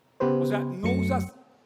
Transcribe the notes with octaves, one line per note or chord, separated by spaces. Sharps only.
C#3 B3 G4 B4 C5
F#2 F#3 A3 C#7